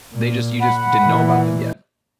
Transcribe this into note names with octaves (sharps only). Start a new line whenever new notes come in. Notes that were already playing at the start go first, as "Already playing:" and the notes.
A#2
F#5 B5
A#2 E3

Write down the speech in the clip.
They just you just didn't know about them yet